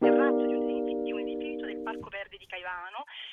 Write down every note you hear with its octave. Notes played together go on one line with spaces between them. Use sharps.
B3 D#4 G4 A#4 D5 F5